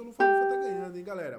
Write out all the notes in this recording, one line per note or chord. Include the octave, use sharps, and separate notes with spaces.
G4